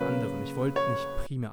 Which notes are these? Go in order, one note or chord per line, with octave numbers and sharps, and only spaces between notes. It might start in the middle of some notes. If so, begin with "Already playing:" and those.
Already playing: C#3 F#3 A#3 B4
C#5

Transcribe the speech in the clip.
anderen. Ich wollte nicht primär